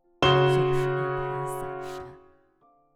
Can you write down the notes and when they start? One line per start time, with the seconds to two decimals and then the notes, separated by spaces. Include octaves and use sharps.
0.22 C#3 F#4 C#5 C6 E7 G7